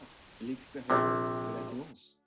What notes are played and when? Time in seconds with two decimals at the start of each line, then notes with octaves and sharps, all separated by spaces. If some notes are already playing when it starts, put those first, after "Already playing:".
0.90 A#1 C3